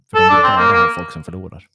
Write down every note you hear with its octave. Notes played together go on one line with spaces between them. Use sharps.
A4
D4
C4
A#3
A#3